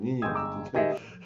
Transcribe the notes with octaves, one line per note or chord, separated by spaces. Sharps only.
G1 G#3 G5 D#6 E6 G#6
A#5 D6 E6
D#3 G4 G#4 C5 D#5 E5